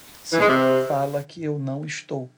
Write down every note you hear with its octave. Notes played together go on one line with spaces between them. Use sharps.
E3
G#3
C3